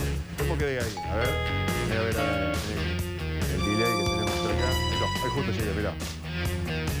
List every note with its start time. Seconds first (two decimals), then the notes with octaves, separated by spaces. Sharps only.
0.97 G#5
1.21 G#4 B4 D#5
2.18 C#4 D4 F5 C#6
3.60 F3 D6
4.59 B5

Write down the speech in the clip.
¿Cómo quedé ahí? A ver. Voy a ver ahora en el, en el- el delay que tenemos acá. Ahí, no, ahí justo llegué, mirá.